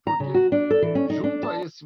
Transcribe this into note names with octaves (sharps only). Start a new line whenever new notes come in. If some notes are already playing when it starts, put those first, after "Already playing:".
A#5
C#3
F#4
D4
A4
E3
C#4
D#4
D4
A5